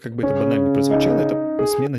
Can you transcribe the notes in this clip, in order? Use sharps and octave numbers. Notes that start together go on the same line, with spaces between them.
C#3 C#4
D#4
G#4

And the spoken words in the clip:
как бы это банально прозвучало, это смена